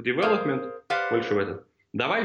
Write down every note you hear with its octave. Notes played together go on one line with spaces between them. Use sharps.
G#4 A#4 C5 F5
G4 B4 C5 D5 F5 F#5